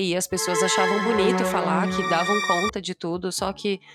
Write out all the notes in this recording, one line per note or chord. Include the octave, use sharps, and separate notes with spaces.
A4 C6 G#6 B6
F#3
D6 A#6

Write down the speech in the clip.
E as pessoas achavam bonito falar que davam conta de tudo, só que